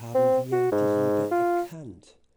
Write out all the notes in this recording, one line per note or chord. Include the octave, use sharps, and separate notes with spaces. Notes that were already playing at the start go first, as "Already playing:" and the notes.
C4
F#4
G#2
F4